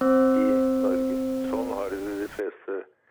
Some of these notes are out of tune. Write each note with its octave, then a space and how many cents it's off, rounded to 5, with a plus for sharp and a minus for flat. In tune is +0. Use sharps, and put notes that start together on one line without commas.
C4 +0 C5 +10 E6 +0